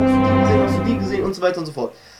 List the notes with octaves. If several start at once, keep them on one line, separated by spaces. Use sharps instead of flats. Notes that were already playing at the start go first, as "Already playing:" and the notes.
Already playing: G2 E3 C4